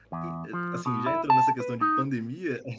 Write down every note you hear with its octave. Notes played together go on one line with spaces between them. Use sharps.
E2
F3
B2
E4
A5
B4
D#4